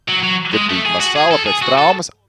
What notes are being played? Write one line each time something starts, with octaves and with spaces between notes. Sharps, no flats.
F#3
F#3
G#3
A3
G#4
F#4
G#4
A4
G#4
F#4
A4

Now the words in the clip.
kad bija masāla pēc traumas.